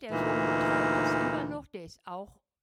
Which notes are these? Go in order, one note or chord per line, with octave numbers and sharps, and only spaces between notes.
D2 A#2 E3 D#4